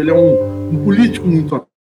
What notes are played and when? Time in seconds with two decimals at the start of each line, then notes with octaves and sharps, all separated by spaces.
0.05 G2 C5
0.40 G2
0.74 D3
1.08 D2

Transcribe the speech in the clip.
Ele é um, um político muito